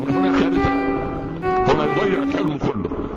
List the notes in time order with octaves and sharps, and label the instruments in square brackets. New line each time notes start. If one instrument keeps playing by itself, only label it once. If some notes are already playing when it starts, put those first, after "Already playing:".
Already playing: [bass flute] C#4
[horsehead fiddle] F#4
G4
[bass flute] D3
D3
E3
[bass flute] G3 [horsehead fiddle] F#4
[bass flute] B3
A3
[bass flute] D3 [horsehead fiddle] G4
[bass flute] C#4
C#4
D4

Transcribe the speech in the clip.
هنا كارثه هنا يضيع الحلم كله.